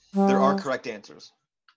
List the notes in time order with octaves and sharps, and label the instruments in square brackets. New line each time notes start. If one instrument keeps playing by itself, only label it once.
[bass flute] G3